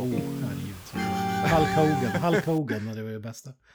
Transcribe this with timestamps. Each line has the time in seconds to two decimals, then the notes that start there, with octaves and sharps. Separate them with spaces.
0.12 C#3 F3 A#3
0.95 F#2 A2 G4 G6 C7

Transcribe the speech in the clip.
oh, herregud såklart. Hulk Hogan, Hulk Hogan hade varit det bästa.